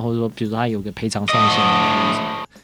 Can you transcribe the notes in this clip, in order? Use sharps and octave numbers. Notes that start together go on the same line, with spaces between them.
A2 D#5